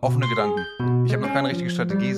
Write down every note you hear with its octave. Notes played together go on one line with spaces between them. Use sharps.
B2
C6
G#4
G6
B2
G#3
C#4
F3
G3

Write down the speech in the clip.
offene Gedanken. Ich habe noch keine richtige Strategie, es